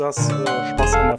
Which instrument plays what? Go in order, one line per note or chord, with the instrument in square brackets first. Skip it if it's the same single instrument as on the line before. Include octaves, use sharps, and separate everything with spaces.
[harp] A#2 D3 A3
[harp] C#5 E6 [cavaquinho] D5
[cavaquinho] F#5 C6
[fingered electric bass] E1 [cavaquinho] G#4 C5
[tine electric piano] A4 F5